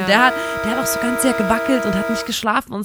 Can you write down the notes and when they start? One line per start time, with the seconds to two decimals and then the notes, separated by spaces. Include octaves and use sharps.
0.15 E4 A#4 E5 D#6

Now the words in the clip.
und der hat, der hat auch so ganz sehr gewackelt und hat nicht geschlafen und